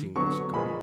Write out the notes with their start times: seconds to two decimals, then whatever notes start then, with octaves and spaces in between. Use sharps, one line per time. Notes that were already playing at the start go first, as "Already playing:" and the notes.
0.15 D3 F#3 B3 C#6
0.53 A#2 F3 G#3 B5